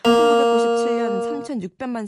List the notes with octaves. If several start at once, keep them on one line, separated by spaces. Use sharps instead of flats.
A#3